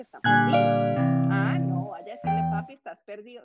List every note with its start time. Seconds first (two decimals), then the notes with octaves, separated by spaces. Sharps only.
0.24 A#2 D3 G3 G#5 F#6 G#6
0.53 D5 F5
0.96 C3 E3
2.24 E2 G5